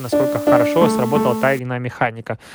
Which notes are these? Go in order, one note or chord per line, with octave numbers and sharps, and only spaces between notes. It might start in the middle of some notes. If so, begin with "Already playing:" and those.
D4
D4
A3
A3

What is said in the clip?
насколько хорошо сработала та или иная механика.